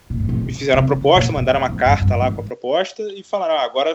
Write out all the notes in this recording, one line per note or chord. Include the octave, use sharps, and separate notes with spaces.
A#2
A2
A#2
B2
C3
C#3
A#2
B2
A2
G#2
G2
G2
G#2